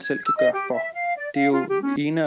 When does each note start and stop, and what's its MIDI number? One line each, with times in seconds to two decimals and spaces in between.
0.03 0.18 92
0.25 0.35 88
0.37 0.48 75
0.53 0.71 67
0.72 0.91 76
0.93 1.15 77
1.16 1.28 74
1.35 1.51 77
1.53 1.63 65
1.68 1.78 67
1.83 1.93 61